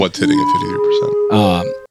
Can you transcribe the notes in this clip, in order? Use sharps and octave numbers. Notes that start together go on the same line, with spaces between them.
D4
B5
G#4
C5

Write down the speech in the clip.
What's hitting at 53%? Um,